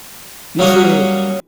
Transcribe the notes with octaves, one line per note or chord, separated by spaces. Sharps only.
F#3 G3 A#3 C#4 F#4 G#4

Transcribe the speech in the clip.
dice,